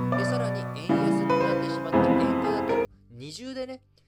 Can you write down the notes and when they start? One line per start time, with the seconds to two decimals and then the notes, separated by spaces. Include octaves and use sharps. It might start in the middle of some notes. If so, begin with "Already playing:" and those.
Already playing: B2 F#3 B3
0.12 D5
0.89 C#3 E3 G3
1.30 B4
1.41 C5
1.92 F2 C3 E3 G#3 B3
2.44 G#4
2.69 A#4